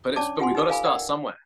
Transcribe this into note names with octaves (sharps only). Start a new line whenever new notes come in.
C#4 D4 C#5 D5 A5 D6
F4 G4 F#5 G#5 C6
D#4 G4 B4 D5 D6
A4 F5 G#5 B5
A#4 D5 F#5 G5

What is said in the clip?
But it's but we've got to start somewhere.